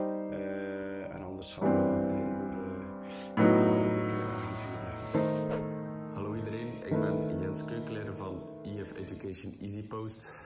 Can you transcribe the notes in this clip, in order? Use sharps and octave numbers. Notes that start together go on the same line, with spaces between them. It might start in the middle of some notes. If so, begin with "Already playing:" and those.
Already playing: G3 D#4 G4 C5
G2 E3 G3 C4
A2 F#3 B3 D#4
D#3 A3 D#4 A4 C5
D#3 A3 E4 B4